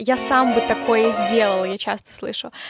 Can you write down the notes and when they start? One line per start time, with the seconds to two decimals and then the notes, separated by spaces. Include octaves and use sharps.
0.12 A3 C4 F#4 A#4
0.42 F5
0.46 A#3 C#4 F4 A#4 D#5 F#5
0.81 F#4 A4 C5
1.04 D#5
1.16 F4 C5 D#5 F5 F#5